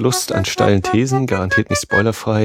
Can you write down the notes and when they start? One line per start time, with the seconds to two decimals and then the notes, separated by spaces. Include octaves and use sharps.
0.11 F#4
0.31 E4
0.58 F#4
0.85 F#4
1.11 G4
1.31 B4
1.51 C#5
1.71 D5
1.91 C#5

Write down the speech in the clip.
Lust an steilen Thesen, garantiert nicht spoilerfrei,